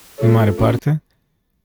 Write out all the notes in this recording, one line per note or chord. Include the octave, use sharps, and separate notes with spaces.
G#3 C4 F4 G#4 A4 C#5
A3 C#4 F#4 A#4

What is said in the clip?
în mare parte.